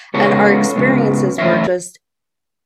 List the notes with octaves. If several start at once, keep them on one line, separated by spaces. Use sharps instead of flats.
C#2 C#3 G#3 B3 A4 C#5
C#2 C#3 G#3 B3
F#2 E3 A3 C#5 E5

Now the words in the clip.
and our experiences were just